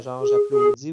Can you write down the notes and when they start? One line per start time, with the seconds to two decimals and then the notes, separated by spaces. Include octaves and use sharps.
0.21 G#4
0.52 G#4